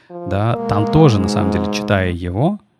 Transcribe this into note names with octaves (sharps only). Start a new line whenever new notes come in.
F3
B2 G#3 A#3
G#2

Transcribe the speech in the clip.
да, там тоже, на самом деле, читая его,